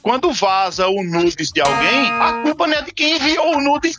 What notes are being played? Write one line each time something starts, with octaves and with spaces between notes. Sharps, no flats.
A#3 D#6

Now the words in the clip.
Quando vaza o nudes de alguém, a culpa não é de quem enviou o nudes,